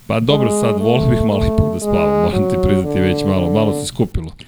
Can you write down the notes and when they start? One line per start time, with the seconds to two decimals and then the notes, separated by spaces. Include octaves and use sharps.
0.28 G#3
0.80 A3
1.30 A3
1.82 G#3
2.33 F#3
2.84 D3
3.35 D3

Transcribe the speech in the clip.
Pa dobro, sad volao bih malo ipak da spavam. Moram ti priznati već malo. Malo se skupilo.